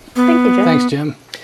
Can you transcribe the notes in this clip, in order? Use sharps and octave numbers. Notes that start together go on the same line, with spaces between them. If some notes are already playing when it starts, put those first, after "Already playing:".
B3